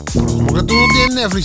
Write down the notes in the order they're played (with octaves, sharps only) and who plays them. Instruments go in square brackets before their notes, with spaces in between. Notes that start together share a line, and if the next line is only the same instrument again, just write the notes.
[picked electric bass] A#1 D#2 A#2
[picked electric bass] D2 [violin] C6 C#7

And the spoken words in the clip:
pero ¿cómo que tú no tienes Netflix?